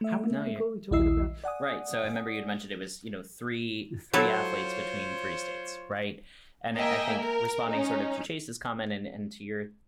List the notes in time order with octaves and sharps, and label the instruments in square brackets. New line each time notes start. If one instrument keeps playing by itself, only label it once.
[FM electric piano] A3 E5
A#1 D#2 E4 D#5 E6 C7
D5 F#5 G#5 D#6
[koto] F#3 E4 A4 [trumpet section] F4 C5 C#5
[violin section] A#3 D#5 E5 G5 G#5
A#4
C#4 D#4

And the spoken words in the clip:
How many No, people are we talking about? Right. So I remember you'd mentioned it was, you know, three three athletes between three states, right? And I I think responding sort of to Chase's comment and, and to your,